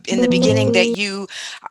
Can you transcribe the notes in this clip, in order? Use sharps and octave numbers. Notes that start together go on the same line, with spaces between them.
A#3
B3 B4
F3
C4 C5
A2
A#3 A#4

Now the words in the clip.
in the beginning that you